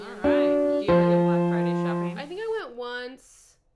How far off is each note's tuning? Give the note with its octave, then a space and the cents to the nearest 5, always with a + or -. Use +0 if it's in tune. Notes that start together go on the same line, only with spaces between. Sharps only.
D4 -25 F#4 +0
F3 -15 C5 +0